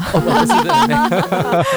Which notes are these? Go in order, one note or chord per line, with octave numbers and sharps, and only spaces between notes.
F4
A#3 G#4
A#3
F3 C#5
A#4
G#4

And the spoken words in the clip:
哦，不是的。